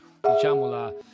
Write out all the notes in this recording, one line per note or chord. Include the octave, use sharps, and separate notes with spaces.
G#4 E5 F#5